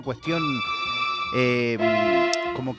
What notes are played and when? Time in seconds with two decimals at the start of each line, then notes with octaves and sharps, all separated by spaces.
0.24 D6 E6
1.79 F4 E5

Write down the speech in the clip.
cuestión eh, mm, como